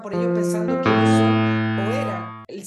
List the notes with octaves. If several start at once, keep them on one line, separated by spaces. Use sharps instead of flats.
F3
C4
A2